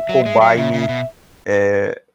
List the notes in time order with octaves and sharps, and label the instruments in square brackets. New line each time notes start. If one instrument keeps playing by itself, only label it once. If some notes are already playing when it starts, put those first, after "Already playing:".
Already playing: [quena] E5
[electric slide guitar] F#3
G#3
F#3
[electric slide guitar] C#3 [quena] E5
[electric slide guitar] C#3
[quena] E5
[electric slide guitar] B2